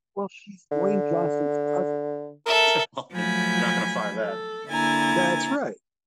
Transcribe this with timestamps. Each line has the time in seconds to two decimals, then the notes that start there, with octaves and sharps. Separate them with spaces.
0.71 D3
2.46 A4 A#4 E5
3.15 F3 F#3 A3 G#5 B5 G6
4.20 A4
4.69 D3 A#3 E4 G#5 A#5 A6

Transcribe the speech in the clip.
Well, she's Dwayne Johnson's cousin. well, yeah, you're not going to fire that. That's right.